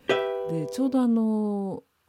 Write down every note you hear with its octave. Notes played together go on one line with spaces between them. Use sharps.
G4 B4 E5